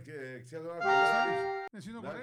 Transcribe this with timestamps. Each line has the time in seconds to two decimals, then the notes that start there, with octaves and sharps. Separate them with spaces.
0.80 F5
0.84 G4
0.89 A#5